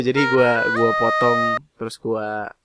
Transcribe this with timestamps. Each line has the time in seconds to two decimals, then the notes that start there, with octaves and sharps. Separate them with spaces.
0.16 A#4
0.36 A#4
0.56 B4
0.76 D#5